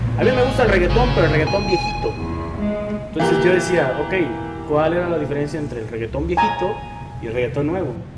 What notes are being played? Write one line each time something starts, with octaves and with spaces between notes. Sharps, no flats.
G#3
C#3 G#4
G#5
E2
G#3
E3 A#3 G4
G#5 A#5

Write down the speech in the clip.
a mí me gusta el reggaetón, pero el reggaetón viejito. Entonces yo decía, ok, ¿cuál era la diferencia entre el reggaetón viejito y el reggaetón nuevo?